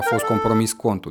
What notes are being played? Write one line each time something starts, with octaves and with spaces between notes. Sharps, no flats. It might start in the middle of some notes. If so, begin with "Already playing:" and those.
G5
A#4
F5
D5
A4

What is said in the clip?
fost compromis contul.